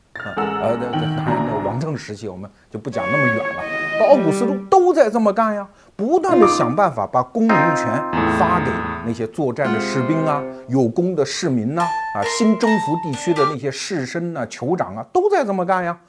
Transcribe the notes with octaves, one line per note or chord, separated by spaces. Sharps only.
F6 A6
A1 G#3 A4 A#4 F#5 E6
E2 D#3 G5 F#7
A1 D2 B2 D4 A#5
C#5
D#5
G3
D#4 F4
D6
C4 D#4 F4
E2 A2
C3 G#3 F4 C5 F#5
A5
A#4 E5 C6
A5 A#5
D4
G4 D6 F6